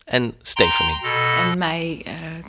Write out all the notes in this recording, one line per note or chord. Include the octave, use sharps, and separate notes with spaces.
G5 A#5 C6
B2 A4 A#6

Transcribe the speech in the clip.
En Stephanie. En mij uh,